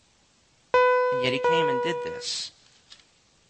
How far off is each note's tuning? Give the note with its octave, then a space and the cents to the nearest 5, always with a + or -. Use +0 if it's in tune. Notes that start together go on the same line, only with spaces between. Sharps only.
B4 +20
B4 -30